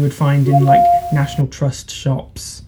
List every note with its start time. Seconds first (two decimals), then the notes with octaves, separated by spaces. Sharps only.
0.45 F#4
0.52 F5
0.59 F#4
0.66 F5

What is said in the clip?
would find in like National Trust shops.